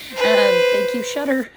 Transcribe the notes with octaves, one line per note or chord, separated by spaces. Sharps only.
B4 C5